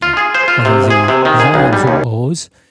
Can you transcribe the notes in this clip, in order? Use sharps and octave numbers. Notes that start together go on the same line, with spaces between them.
F4
G#4
C5
F4
C3
G#4
C3
D#3
G#4
B1
G3
D#2